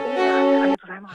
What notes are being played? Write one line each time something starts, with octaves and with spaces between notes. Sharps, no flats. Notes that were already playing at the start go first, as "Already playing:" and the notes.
Already playing: C#4 A4
F#4 F#5